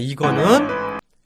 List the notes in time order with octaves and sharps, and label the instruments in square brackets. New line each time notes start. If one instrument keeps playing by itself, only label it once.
[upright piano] A1 G#2 E3 F#5
D#5
C#5
B4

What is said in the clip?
이거는